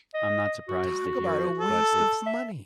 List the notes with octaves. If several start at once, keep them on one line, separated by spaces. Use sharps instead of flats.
D#5
F#4
A4
E5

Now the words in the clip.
I'm not surprised Talk to hear about it, a but waste of money.